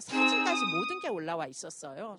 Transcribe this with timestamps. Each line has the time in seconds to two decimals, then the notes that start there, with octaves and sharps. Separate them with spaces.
0.11 C4 D#4 G#4 E6
0.49 D#6